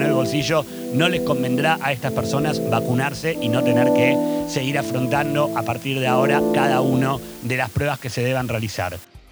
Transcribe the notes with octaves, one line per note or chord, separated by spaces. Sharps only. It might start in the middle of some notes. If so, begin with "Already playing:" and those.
Already playing: E3 A3 E4 G4
E3 G3 B3
C3 E3 A3
E3 B3 D4
A2 E3 A3 E4
E3 A3 D4 F4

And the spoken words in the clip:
el bolsillo, no les convendrá a estas personas vacunarse y no tener que seguir afrontando a partir de ahora cada una de las pruebas que se deban realizar.